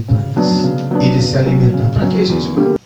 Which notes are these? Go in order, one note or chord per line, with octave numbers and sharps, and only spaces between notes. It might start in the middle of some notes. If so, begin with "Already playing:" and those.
C#3
F#3 B3 D4
C#3
F#3 B3 D4
C#3
F#3 C#4
C#3
F#3 C#4
E2
D3 G3 A#3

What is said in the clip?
pães e de se alimentar. Para que jejuar?